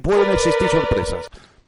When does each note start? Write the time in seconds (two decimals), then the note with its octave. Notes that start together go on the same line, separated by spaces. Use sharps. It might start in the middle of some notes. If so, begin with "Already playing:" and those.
0.15 A#4 B4 D5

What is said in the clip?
pueden existir sorpresas.